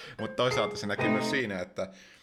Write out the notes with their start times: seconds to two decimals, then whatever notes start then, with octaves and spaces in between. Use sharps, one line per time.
0.19 C5
0.51 G#4 A5 C7
0.98 C3 A3 D#4 G4 B4 D#5 A#6 D#7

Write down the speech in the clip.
mutta toisaalta se näkyy myös siinä, että